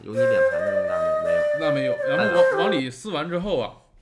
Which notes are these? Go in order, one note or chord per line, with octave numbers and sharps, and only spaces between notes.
C5
D5
D#5
D5
D#5
D5
D5
D5
C5
C5
G4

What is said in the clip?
有你脸盘子这么大没？没有那没有，然后往往里撕完之后啊，